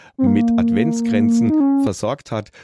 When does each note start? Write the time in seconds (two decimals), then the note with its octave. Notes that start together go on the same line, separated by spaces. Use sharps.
0.18 C4
0.27 A#3
1.50 D#4
1.60 C#4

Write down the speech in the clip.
mit Adventsgrenzen versorgt hat.